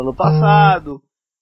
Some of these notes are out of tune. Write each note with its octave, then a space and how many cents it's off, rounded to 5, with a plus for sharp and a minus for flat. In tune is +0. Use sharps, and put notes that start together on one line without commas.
D#3 -15